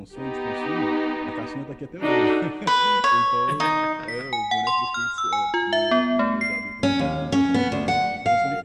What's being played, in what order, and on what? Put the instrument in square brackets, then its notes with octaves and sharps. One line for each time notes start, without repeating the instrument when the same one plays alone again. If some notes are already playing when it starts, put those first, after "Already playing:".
[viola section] B3 D#4 G4
D4 D#4 F#4 A4
[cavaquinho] B4
C#5
D#4
[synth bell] B6
G#5
F#5
C6
F6
E6
G#5
F4
E5
B3
A3
C7
[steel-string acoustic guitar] C#4
D#2
C#4
B3
D2
F#5
F5